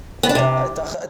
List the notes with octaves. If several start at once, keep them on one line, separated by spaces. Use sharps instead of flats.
B3
D4
C3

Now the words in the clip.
את ה, את ה,